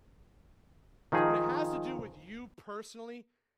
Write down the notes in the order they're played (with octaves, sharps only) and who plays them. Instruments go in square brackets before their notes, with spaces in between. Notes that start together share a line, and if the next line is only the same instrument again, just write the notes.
[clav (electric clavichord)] D#3 F3 D#4 G#4